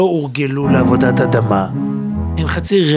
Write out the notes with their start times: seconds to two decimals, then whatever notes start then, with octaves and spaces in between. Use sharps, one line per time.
0.63 G1 F3 G#3 A3 B3 C4
0.94 B1 E3 G3
1.68 C#3 G#3
2.14 E2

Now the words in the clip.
הורגלו לעבודת אדמה, הם חצי